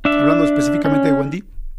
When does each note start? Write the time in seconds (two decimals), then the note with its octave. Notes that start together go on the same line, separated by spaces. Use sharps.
0.05 D4 E5
0.85 C#4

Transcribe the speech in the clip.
hablando específicamente de Wendy,